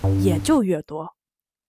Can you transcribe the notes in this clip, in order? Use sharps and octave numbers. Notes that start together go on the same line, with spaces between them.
G2